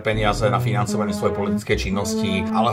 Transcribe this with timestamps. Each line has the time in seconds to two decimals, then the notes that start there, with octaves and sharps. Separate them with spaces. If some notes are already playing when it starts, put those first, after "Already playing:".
0.14 E1
0.44 B2
0.88 G#3
1.73 B1
1.92 A3